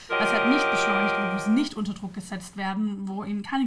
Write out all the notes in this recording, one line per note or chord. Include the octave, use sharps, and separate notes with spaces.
F3 F#3 G4 A#4 D#5